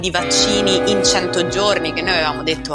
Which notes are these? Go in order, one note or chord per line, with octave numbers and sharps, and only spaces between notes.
B2 C4 D4 F4 G#4 B4 D5 G5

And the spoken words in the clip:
di vaccini in 100 giorni, che noi avevamo detto